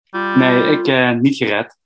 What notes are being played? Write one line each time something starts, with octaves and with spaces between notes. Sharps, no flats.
G3 F4